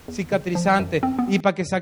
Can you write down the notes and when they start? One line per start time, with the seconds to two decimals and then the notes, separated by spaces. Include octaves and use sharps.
0.08 E2
0.32 C#3
0.55 F3
0.80 F#2
1.03 F#2 C4
1.19 B3